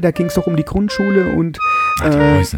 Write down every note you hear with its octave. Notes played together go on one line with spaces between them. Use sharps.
D5
C5
D#6
A#4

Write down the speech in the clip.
Da ging es doch um die Grundschule und, Ah, die äh, Mäuse.